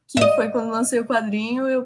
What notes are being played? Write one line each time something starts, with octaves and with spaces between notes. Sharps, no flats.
D#5 E5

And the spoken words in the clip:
que foi quando lancei o quadrinho, eu